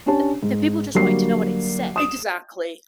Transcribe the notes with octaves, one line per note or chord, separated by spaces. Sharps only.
C#4 D4 G4 C#5 A5
G#2
D3 F#3 G3 A#3 C7
D#6 E7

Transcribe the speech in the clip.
the, the people just wanted to know what it said. Exactly.